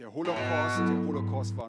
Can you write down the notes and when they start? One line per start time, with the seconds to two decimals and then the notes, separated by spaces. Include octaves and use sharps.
0.25 A2
0.35 G#2 B2
0.75 F#3 B3 E4 A4
1.14 G#2